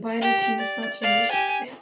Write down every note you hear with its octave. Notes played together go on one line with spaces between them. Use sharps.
G4
D5
D5 F5
G4 G#5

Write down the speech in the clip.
beide Teams natürlich mehr